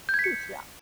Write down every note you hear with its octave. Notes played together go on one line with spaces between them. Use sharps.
G6
G#6
B6
C#7